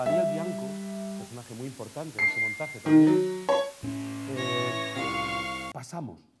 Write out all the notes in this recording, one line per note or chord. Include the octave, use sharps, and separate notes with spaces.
G3 E5
C7
D#3
F#3
C#5
A2 C#4
E3 C#5 A#6
C2 C3 F4 F5 C#6